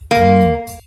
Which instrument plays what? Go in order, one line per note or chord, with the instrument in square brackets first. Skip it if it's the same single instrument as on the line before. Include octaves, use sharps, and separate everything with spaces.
[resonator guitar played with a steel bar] A#3